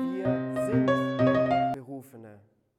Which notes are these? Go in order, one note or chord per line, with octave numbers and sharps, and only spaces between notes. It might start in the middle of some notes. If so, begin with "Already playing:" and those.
Already playing: C4
C3 D#5
D#5
C3
C#5
C3 D#5
C#5
D#5
D#5
F5